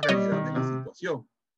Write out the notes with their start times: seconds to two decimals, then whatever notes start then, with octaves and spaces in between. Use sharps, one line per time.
0.03 D5
0.09 G3 C#5 D#5
0.32 D#3
0.56 C3